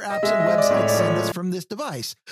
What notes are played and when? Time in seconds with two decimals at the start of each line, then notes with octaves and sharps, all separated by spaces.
0.10 D#5
0.23 G#3 E5
0.40 D#5
0.47 G#3
0.58 D5
0.71 A2
0.77 C#5
0.89 D5
0.95 F3 C#5